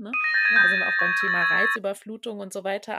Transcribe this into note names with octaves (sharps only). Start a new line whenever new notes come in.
D#6 D#7
A#6
G6 A6
G#6
D#6 G6
G6
C#6 G#6
G#6
E6 G6
A6
C#6 G#6